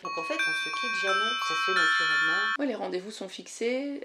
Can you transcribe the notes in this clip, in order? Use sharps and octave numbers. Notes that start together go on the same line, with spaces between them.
C#6
G6 D7
C#6
E6 G6
C#6
F6 A6
A6